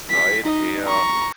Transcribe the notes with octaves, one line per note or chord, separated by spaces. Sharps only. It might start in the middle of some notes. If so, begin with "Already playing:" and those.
B6
D#4 D#5
A#5 C#6